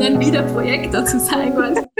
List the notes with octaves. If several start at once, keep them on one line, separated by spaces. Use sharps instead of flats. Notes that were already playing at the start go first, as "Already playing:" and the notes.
Already playing: G#3 C#4
B2
G#4
F#4
C#4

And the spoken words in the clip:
dann wieder Projektor zu sein.